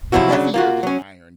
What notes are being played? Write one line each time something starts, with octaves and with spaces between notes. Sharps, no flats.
C3 F3 F#3 E4 F#4
C#3 F#3 D4
A#3 F4 F#4
F#3 C#4